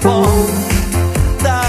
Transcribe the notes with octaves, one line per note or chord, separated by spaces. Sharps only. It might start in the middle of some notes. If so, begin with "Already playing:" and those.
G3 G4
G#4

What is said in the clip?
bom, tá